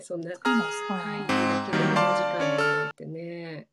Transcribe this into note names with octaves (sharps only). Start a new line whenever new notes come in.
G#4 A#5 F6
G#2 C4
D#3 F#3 G3 A#3
D5 F5 A5 C6 D6
C#4 C#5 D5
A4 F6